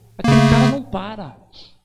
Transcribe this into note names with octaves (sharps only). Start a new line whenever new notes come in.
C#3 A3 A#3